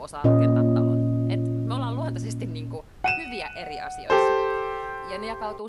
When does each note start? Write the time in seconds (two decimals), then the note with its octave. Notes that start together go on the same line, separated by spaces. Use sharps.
0.24 A#2 C#4 D#5
3.04 F#5 D#7 E7
4.10 G4 A4 C5